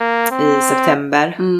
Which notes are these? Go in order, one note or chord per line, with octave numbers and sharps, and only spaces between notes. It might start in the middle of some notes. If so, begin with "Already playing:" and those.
Already playing: A#3
C4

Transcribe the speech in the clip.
i september.